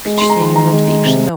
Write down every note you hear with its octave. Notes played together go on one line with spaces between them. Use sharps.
G#3
G#3 C6
A#5
D#3 C6
D#3 A#5
G#3
G#3
C3